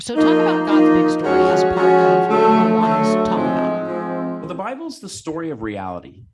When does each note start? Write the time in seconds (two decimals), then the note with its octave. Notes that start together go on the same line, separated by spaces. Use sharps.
0.15 F3 A#3 D#4
0.67 F3 A#3 D#4
1.21 F3 G#3 C#4 F#4
1.73 F3 G#3 C#4 F#4
2.27 D3 F#3 A3
2.80 D3 F#3 A3
3.32 G#2 F3 G#3 C4
3.86 F3 G#3 C4